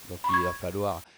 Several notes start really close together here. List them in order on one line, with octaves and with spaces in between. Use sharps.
B5 C#6 G#6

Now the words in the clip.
Donc, il va falloir,